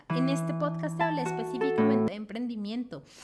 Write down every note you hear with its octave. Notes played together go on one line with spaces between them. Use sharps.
E3
A5
F#4
A4
A2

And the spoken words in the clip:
En este podcast te hablé específicamente de emprendimiento,